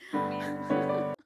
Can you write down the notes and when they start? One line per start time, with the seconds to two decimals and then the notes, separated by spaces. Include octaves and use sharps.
0.13 G2 D3 G3 B3
0.70 G2 D3 G3 B3 C#5
0.89 D5